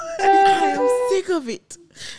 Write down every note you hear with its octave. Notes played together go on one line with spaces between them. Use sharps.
G4
B4